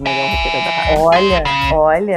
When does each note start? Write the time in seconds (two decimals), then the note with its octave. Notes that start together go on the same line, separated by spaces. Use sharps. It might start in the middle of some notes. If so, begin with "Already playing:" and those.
0.06 E5 G#5
1.12 G#4 C5
1.45 C#3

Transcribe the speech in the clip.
melhor roteiro da parada. Olha, olha,